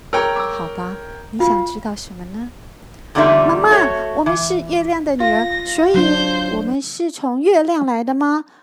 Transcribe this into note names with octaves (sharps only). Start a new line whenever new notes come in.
G#4 A#4 C#5 G5 C#6 E6
D6 E6
F4 F5
E2 A#2 D3 G3 D#4 E5
A3 F#4 C#5
E3
F4 A#6
F#3 D4 C5 G6